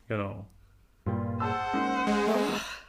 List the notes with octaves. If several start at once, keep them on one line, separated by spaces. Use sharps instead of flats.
G2 A#2 G3 F4
G#4 C5 F#5 A5 E6
G#3 A#3 C#4 D#4
G#3 D#5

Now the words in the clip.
Genau. Oh.